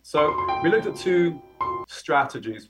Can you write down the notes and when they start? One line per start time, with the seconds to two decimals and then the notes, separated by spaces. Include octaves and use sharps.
0.17 C6
0.28 C6
0.38 C6
0.48 G5
1.61 C6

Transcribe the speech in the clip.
So we looked at two strategies.